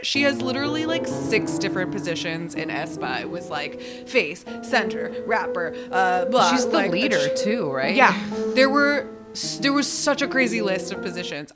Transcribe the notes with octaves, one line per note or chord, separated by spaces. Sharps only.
A#2 A#3
A#2 A#3
B2 B3
C3 C4
C4
C#3 C#4
E3 E4
D#3 D#4
D3 D4
D#3 D#4
E3 E4
G4
F#3 F#4
C4 C5
B3 B4
A#3 A#4
A3 A4
B3 B4
B3 B4
B3 B4
B3 B4
B3 B4
B3 B4
C4 C5
A#3 A#4
B3 B4
B3 B4
C4 C5
C4 C5
B3 B4
G#3 G#4
A3 A4
A3 A4
D#3 D#4
D#3 D#4
E4
F3 F4
F#3 F#4
C4 C5
B3 B4
A#3 A#4